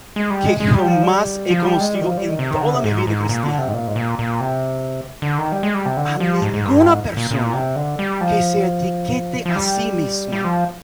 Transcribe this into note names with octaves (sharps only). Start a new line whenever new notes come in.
G#3
G3
G#3
G#3
G3
F3
G3
F3
G3
G#3
G3
D#3
F3
G3
D#3
C3
D#3
D3
C3
G#2
G#2
A#2
D3
C3
G#2
A#2
G#2
A#2
A#2
C3
D3
D#3
G3
G#3
G3
C3
D3
F3
G#2
G#2
G2
G#2
A#2
A#2
C3
D3
G3
F3
F3
G3
G3
F3